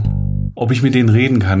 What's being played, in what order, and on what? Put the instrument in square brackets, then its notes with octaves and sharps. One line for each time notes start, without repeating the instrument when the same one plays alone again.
[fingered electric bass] G1